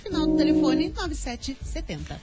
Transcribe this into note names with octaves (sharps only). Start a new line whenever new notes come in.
C#3 F#3 D4 D#4